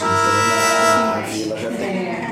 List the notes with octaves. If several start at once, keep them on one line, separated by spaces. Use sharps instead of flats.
E4 A#4 E5